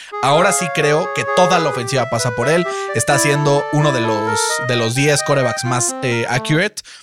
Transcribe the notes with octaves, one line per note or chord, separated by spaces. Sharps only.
G#4
F5
C#5
G#4
C#5
G#4
B4
G4
E5
B4
E5
G4
D5
E4
A4
D5
E4
A4
A#4
D#5
G5
G5
D#5
G5
F4
C4
A#4
A3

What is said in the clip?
Ahora sí creo que toda la ofensiva pasa por él. Está siendo uno de los, de los 10 corebacks más eh, accurate